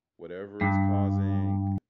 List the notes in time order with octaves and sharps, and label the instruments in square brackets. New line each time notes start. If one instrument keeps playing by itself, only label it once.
[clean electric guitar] G2